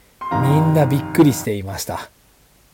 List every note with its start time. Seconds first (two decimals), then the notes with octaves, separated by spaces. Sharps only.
0.21 C6
0.31 G1 F2 C3 D#3 F5 A#5